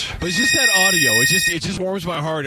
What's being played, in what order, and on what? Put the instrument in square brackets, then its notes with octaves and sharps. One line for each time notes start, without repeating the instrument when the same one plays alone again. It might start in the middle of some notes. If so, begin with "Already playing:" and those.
[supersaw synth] A#6 D#7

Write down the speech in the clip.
but it's just that audio. It just it just warms my heart.